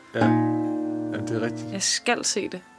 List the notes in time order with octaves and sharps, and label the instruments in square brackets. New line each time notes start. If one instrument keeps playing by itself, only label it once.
[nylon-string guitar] A#2 D#4 G#5